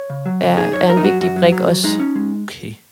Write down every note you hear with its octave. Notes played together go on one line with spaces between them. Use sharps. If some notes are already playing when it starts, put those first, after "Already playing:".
Already playing: C#5
C#3
F#3
C#3
D#4 G#4
F#2 C#5
F#2 A#4
D#4
F#3 F#4
F#2 F#4
F#3
F#3
F#3
G#3 D#4
C#4
G#3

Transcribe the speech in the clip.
er, er en vigtig brik også Okay.